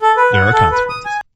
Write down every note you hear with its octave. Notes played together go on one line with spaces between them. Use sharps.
A4
B4
F#5
A4
B4
D#6
G#5